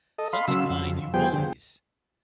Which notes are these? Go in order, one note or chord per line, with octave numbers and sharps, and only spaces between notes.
A4 D#5
F5 B5 C6
C#3 F#3 E6
F2
F3 G3 B3 G#4 C5 G5
D3